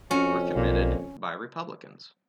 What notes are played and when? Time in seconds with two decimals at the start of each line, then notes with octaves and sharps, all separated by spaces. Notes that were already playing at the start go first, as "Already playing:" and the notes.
0.11 F2 C#4 F#4
0.56 B1 A#2